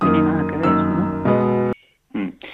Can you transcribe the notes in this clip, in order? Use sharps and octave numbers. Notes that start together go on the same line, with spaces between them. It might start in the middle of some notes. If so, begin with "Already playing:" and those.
F#2 D#3 A#3 D#6
F#2 D#3 A#3 E6
B2 G#3 B3